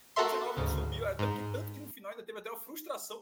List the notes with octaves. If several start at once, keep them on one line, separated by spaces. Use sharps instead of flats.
F#4 A4 A#4 E5 C6
D2 G#2 C#3
G#2